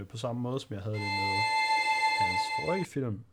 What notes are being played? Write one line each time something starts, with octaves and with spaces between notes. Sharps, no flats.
A5 C7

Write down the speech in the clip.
er på samme måde, som jeg havde det med hans forrige film,